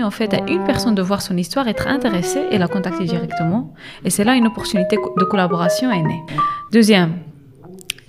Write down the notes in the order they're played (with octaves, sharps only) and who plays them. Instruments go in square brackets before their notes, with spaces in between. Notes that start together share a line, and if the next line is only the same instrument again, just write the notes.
[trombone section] G3
[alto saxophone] C5
B3
E4
F#4
B4
E4
A#3
F5
[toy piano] G#5
B5
F4
D#5
F#4
A4
G#5
G#4
D#5
B5
E4
D6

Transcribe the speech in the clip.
en fait à une personne de voir son histoire, être intéressée et la contacter directement. Et c'est là une opportunité de collaboration est née. Deuxième,